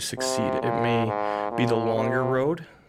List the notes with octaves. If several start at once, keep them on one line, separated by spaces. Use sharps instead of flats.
C3
A#2
G#2
A#2
C3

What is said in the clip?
succeed. It may be the longer road,